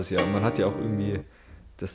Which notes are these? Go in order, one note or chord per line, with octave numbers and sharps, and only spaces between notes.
C#2 D4 D#4 G4 A#4 C#5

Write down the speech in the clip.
es ja. Man hat ja auch irgendwie, dass